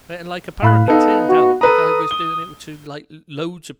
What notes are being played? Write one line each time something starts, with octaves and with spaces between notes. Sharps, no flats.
A2 F5 B5 F#6
B3 D#4 A4 F5
F#4
A4 B4 A#5 D#6
G7